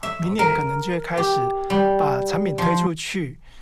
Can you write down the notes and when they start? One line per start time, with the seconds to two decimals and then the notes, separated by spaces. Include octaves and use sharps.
0.03 E5
0.39 A#4
1.17 G4
1.70 G3
2.58 F3